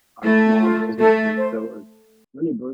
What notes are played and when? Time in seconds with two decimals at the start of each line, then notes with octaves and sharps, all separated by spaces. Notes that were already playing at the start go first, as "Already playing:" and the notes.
0.23 A3 E4
0.61 F4
0.99 A3 A4
1.38 C5